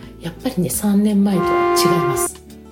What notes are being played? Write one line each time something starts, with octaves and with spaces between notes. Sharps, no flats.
F4 G4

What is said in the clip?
やっぱりね3年前とは違います。